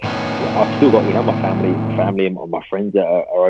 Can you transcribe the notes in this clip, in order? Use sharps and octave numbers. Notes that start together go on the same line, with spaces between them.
A2 D#3 A#3 B3 C#4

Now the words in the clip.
yeah, I've still got you know my family, my family and my friends are, are